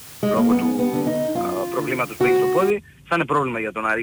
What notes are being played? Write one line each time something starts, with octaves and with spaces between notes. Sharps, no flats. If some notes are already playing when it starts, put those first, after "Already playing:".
G#3
A#3
F#2 B3
B3
D3
D#4
F#2 F4
D3
D2 F#4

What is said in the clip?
λόγω του α, προβλήματος που έχει στο πόδι θα είναι πρόβλημα για τον Άρη.